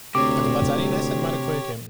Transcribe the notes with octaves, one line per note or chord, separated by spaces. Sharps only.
D2 C3 G4 C#5 D6